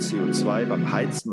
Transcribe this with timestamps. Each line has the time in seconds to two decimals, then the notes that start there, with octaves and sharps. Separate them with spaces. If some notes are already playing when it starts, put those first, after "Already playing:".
Already playing: D3 F3 G#3 B3 F#4 F#5
0.76 C3 D#3 G#3 F#4 F#5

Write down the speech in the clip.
CO2 beim Heizen